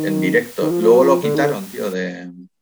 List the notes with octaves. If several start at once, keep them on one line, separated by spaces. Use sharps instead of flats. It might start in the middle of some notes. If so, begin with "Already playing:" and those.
Already playing: D#3
D#3
F3
F3
F#3
F3
D3
D#3
D3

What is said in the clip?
En directo. Luego lo quitaron, tío, de,